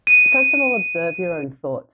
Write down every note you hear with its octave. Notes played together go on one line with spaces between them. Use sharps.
D#7